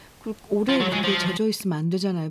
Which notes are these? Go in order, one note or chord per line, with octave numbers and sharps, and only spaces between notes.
F3
F#3
G#3
F3